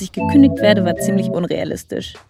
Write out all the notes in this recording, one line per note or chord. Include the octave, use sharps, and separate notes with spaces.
F#2 E3 A3 A5
A2 F#3 A3 C#5
C3 F#3 A3 D#5